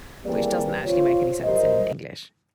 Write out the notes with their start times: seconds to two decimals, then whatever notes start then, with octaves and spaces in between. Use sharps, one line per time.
0.25 E3 G3 A#3 C4 G#4 D5
0.85 F4 C5 C#5
1.44 F#2 G3 A#4 C5 D#5